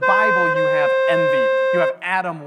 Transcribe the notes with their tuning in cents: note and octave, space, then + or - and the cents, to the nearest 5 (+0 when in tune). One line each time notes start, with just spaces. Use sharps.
C5 -20
C5 +15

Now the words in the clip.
Bible, you have envy. You have Adam